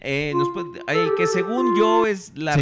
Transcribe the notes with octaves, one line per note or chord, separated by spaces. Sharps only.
F4
A4
G4
A4
G4
F4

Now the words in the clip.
eh, nos puede- el que según yo es la Sí.